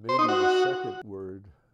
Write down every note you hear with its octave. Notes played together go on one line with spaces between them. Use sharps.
C5
D#4
F#4